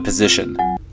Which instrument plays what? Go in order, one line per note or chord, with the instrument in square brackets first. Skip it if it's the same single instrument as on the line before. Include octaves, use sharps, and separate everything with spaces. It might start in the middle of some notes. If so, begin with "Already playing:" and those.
Already playing: [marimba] C4
F4
[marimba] F#3 [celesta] F#5 G#5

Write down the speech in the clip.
position.